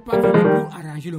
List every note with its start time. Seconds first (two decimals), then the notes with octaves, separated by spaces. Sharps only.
0.12 G3 A#3
0.23 G3 A#3
0.34 F3 G#3
0.44 D#3 G3